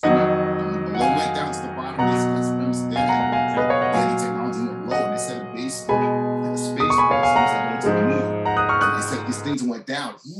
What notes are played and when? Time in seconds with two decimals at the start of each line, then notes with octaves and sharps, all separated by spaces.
0.03 F2 D#3 F#3 D#5 F#5
0.95 F#5
1.01 F5 G#5
1.98 B2 F#3 F#5 A#5
2.96 F5 G#5
3.08 F#5 A#5
3.20 F#5 A#5
3.32 F5 G#5
3.57 B4 D#5
3.69 C#5 F5
3.82 D#5 F#5
3.93 A#2 F#3 F5 G#5
4.91 D#5 F#5
5.89 B2 G#3 G#5 B5
6.80 D#6
6.90 C#6
6.98 G#5 B5
7.11 C#5 F5
7.23 F5 G#5
7.36 F#5 A#5
7.83 G#2 F3 G#3
8.45 F#5 A#5
8.57 D#6 F#6
8.69 C#6 F6
8.81 D#6 F#6